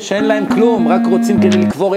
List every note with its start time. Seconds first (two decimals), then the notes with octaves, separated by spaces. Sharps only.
0.20 C#4
0.50 B3
0.79 A#3
1.37 G#2 G#3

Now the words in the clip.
שאין להם כלום, רק רוצים כדי לקבור